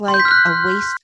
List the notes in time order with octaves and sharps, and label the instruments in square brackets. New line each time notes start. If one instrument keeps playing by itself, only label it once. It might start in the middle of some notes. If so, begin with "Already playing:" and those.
[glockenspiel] C6
G6
B6
F6
F#6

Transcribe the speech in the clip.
like a waste